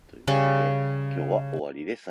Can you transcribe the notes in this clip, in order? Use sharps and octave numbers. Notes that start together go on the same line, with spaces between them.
C#3 G3 C#4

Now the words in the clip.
ということで、今日は終わりです。